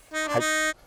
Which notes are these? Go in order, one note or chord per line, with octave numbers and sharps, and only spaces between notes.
D#4
D4
D#4